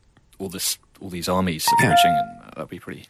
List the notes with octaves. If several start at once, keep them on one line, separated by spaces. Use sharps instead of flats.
A#5
A6
F5